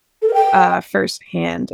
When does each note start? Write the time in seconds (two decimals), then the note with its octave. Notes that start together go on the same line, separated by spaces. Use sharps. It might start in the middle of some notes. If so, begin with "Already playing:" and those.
0.22 A4
0.27 A#4
0.33 G5